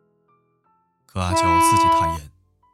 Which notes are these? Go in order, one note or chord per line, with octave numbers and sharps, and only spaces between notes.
E4